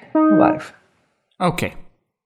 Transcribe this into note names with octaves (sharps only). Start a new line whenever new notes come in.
D#4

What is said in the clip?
ما بعرف. Okay.